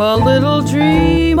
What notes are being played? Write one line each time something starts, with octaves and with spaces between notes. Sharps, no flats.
E3 A5
D4
A3
E3
E3 G#5
D4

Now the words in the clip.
a little dream